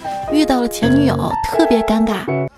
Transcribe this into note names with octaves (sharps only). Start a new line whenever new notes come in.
G5
F4 G#4 D#5
F#1 A#3 C5 G#6 F#7
A5 A#5
A4 A#4 E5 G5 G#5
C#3 F#4 B4 E5 C#7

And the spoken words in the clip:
遇到了前女友，特别尴尬。